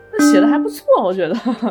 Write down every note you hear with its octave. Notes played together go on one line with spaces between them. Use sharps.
D4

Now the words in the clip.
那写的还不错，我觉得。